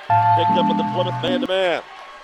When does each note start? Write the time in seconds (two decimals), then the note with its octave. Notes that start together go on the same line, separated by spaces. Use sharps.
0.09 A2 F5 A5
0.48 F3 G#3 B3 D4
0.86 B2
1.24 B3 D4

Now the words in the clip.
Picked up in the Plymouth man-to-man.